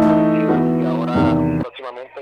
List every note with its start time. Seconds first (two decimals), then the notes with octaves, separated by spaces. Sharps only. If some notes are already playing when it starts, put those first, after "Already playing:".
Already playing: E3 A3 D#4 A4
0.48 E3 B3 F#4
1.14 E2 C3 D#3